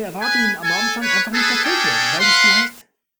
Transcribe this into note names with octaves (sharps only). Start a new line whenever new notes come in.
B4 G#5
A4 G#5
B4 C#5
G#4 A4 B4
C#4 D4 G#4 A4 D5 G5
B4 F5 F#5 C6